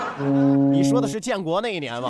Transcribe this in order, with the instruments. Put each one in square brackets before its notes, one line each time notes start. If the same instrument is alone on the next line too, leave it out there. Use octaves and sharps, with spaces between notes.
[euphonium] C#3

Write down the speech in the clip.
你说的是建国那一年吧？